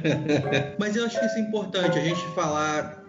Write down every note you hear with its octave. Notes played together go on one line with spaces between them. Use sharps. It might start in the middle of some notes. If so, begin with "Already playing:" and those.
D#4
G#4 D5 F#5
C#5 E5
E4 F#4 C5 F#5 A5
D#5 C#6